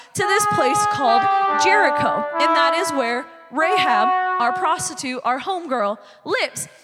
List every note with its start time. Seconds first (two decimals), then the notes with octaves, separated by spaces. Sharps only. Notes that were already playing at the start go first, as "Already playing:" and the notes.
0.22 G#4
1.07 G4
1.49 D4
2.34 E4
3.62 F#4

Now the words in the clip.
to this place called Jericho, and that is where Rahab, our prostitute, our homegirl, lives.